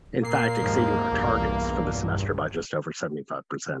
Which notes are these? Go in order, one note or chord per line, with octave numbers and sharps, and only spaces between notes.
A#2 A#3 C7
D#2 G#2 F3
B1 E2 G2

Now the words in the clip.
In fact, exceeding our targets for the semester by just over 75%.